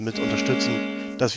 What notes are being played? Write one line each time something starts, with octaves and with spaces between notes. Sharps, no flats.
G#3 A#3 C#4